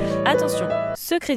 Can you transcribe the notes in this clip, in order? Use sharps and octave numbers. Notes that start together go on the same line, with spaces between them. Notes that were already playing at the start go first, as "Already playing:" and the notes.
Already playing: A2 E3 G3 D5 D#5
C#5
B4
D#5
E5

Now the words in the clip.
Attention, secret